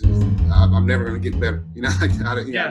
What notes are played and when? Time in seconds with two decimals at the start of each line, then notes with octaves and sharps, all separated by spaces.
0.03 G#2
0.21 F#2
0.38 E2
0.55 F#2
1.07 F#2
1.32 E2
1.85 F#2
2.10 A2